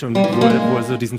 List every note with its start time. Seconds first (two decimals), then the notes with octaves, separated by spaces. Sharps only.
0.15 G3
0.24 E3
0.32 F3
0.41 A#3
0.50 G#3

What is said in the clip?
schon, wo er, wo er so diesen